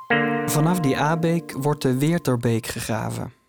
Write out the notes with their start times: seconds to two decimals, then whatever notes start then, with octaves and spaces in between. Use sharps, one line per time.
0.10 D3 A#3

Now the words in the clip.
Vanaf die A-beek wordt de Weerterbeek gegraven.